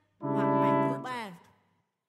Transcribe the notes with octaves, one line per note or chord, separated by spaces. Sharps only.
C#3 G3 G#3 D4 E4